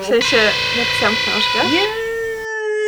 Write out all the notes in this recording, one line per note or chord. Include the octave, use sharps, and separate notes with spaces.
B4 C5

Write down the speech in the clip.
W sensie napisałam książkę. Jej!